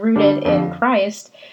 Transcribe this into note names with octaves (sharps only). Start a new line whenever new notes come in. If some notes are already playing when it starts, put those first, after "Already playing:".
D3 G3 D4 A4
F2 D3 F3